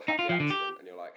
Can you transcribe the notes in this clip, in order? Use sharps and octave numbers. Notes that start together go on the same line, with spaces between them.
D#4
F4
F3
D3
G4